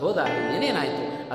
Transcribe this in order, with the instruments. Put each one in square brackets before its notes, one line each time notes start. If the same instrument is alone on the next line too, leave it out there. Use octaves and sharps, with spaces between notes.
[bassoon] F2 [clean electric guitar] D4